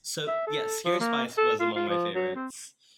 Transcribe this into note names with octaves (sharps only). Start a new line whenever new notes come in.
E5
A4
F3
A#3
A4
F4
F4
F3
F#3
C4